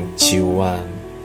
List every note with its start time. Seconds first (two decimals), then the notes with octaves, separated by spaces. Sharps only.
0.21 D4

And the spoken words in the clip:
九万